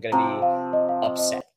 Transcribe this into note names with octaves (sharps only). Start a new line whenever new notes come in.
C3 F3 C4 A#5
F5
D#5
F5
D#5
D#5